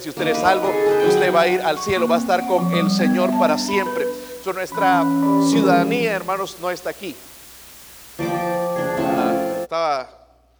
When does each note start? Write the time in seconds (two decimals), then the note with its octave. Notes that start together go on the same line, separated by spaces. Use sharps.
0.17 A#3 D#4
0.34 B4
0.64 G#4 A4
0.86 G#4 B4 C5
1.00 F#3 B4 G5
1.17 F#5
1.77 C#6
1.96 A#3
2.15 C4
2.37 F#5
2.58 F3
2.73 G3
2.99 B3
3.20 E5
3.32 A5
3.48 D4
3.68 B5
3.86 B4
4.72 E3 C#4 B5 F#6
5.23 G4 D5 B5
5.52 E3 F3 G#3 G#4 A#4 C#5
8.19 F3 D5 G5 D6
8.76 D4 G#4
8.97 A3 C4 C#4 F4
9.16 F4 D5 G#5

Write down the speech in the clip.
Si usted es salvo, usted va a ir al cielo, va a estar con el Señor para siempre. nuestra ciudadanía, hermanos, no está aquí. Ah, estaba